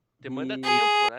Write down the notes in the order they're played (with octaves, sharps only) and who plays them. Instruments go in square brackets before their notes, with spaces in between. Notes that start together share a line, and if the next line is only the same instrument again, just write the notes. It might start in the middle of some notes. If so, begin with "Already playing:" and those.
[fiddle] G#4